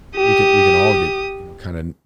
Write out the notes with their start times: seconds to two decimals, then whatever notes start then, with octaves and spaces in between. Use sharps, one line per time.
0.16 G4 D#6